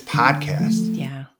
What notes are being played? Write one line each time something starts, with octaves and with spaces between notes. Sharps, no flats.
D3
F3 A3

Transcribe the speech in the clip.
podcast. Yeah.